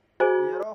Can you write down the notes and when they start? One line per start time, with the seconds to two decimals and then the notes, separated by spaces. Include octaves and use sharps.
0.20 F#4 G#4 C5 D#5 G#5